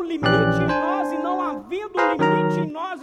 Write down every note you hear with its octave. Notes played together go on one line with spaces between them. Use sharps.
A#1 E3 C#4 G4 D5 F#6
D4 C5 G#5
G#4 B4 C5 F5 A#5
D#3 F#3 A#4 A#5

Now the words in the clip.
limite em nós e não havendo um limite em nós